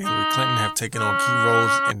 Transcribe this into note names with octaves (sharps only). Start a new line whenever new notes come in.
D#4
C#4